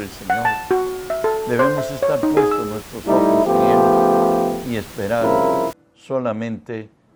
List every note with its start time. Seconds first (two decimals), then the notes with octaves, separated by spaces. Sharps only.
0.30 F#5
0.45 A5
0.71 F#4
1.10 E5
1.24 A4
1.59 C5
1.78 E5
2.03 C#5
2.23 D#4
2.37 G#4
2.51 E6
3.06 G3 A3 D#4 E4
3.45 C#3 F3 A3 B3 G4
5.21 C2 C#3 F3 E4 F4 A#4